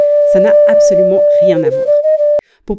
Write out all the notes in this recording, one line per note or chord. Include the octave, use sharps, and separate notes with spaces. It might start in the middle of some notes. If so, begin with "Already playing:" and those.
Already playing: D5
C5
A#4
C5
D5
D#5
D5